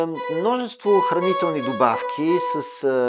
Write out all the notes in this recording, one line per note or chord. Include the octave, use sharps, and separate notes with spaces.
B4 B5
B4 B5
C#5 C#6
C#5 C#6
B4 B5
B4 B5